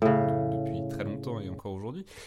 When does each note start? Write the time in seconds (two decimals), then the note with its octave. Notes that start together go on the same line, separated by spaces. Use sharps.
0.02 A2 C#3